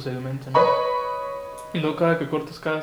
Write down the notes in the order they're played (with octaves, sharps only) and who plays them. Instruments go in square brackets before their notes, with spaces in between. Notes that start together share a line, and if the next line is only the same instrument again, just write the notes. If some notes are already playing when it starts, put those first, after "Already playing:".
[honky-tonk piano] B4 C#5 D#5 B5 C#6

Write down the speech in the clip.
segmento, ¿no? Y luego cada que cortas cada